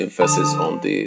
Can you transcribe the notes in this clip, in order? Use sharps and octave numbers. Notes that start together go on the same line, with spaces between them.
D3 F3 A5 D#6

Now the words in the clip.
emphasis on the